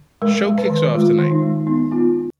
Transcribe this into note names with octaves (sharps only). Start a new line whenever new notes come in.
G#3 A#4
G#3
B4
D#3
G#3 F4
D#3
D#4
G#3
B3 D#4
B3 F4